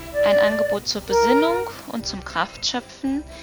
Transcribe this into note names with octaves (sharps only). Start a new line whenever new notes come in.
D5
A#4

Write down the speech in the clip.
ein Angebot zur Besinnung und zum Kraftschöpfen